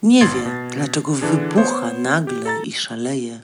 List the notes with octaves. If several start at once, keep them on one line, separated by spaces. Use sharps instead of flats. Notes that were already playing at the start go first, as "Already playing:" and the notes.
G#1 B2 C6 G#6 A6 C7
B2
D3 E3 D4 G#4
B3 C5 C#5
G4
A4 A#5 A6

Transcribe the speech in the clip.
Nie wie, dlaczego wybucha nagle i szaleje.